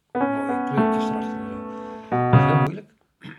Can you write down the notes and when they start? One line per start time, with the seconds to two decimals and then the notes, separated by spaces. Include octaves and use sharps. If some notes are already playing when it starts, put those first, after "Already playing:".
0.15 B3
0.21 C#4
0.49 B3
0.77 A3
2.12 B2
2.33 C#3